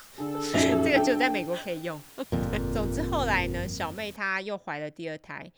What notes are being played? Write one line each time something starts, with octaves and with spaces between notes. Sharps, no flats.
D3 G#4 A4
A#1 F#2 D#4 E5 F7
D4 G5
G1 F2 A#2